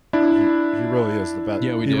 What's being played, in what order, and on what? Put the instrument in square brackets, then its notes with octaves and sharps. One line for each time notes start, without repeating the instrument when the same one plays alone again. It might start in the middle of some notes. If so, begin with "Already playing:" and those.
[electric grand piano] D4 E4